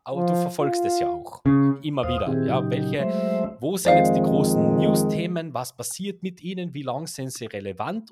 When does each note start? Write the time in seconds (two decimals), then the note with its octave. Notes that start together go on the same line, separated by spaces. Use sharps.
0.15 F3
0.60 F4
1.46 C#3
2.03 E2 C5 F5 D#6
2.27 A#2 D#3 C4 E4 G4 G#4
2.49 A#2 C#3 F#3 D#4 G4
2.99 F#3 G#3 A3 C5 E5
3.85 F2 D#3 G#3 C5 D5 F5